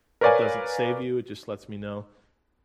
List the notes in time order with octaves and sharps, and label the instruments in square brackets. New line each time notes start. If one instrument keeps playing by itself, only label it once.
[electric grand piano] A#4 B4 C#5 D5 F5 G#5